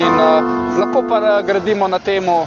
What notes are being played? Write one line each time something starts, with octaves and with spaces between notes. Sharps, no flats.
A3 B3 F4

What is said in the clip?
In, uh, lahko pa gradimo na tem